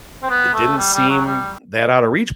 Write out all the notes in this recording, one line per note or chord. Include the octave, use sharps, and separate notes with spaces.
C4
B3
A3
G3
G3
F#3
G3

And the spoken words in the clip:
it didn't seem that out of reach.